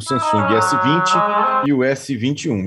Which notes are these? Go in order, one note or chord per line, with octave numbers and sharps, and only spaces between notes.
E4
D#4
C#4
F#3
F#3
G#3
G#3
A3
C4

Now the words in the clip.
Samsung S20 e o S21.